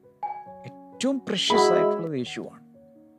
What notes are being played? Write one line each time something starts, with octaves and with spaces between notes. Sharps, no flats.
G#5
G#3 E4 F#4 G#4 B5